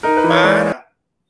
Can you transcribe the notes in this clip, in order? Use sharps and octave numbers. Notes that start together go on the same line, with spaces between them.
D#4 A#4
B4
E3
C#5
G#3 D5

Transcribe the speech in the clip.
para